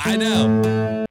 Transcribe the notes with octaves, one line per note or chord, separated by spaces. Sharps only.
A3
A2
A3